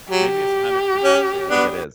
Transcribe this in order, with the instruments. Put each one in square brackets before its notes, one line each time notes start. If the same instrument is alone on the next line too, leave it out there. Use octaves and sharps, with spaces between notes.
[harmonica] F#3 [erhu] G4
[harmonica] C#4
B3 D4